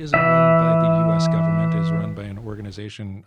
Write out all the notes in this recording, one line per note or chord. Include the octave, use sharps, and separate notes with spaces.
E3 E5